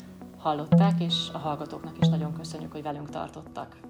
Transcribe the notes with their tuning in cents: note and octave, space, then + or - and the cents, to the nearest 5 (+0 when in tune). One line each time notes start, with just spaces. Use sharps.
E3 +45
E3 -10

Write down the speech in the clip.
hallották, és a hallgatóknak is nagyon köszönjük, hogy velünk tartottak.